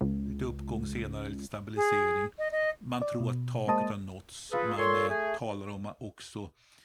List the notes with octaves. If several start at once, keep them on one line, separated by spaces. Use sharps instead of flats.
C#2
G#4
D#5
D#5
D5
B2
G#3 A#3 C5 D#5 A5 D#6
F4 G#4 A4 B4
A#2 A4 C#5 C6
A3 G#4